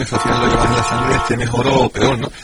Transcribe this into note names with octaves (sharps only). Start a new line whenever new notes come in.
F4 F#4 A4 A#4